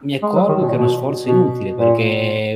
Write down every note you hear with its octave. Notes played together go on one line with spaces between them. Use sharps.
G#3
F#3
D#3
B2
A#2
B2
B2
A#2